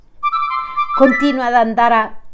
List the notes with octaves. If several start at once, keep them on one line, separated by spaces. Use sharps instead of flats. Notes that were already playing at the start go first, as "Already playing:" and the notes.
D6
E6
D6
C6
D6
E6
A6
B6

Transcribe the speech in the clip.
continua ad andare a,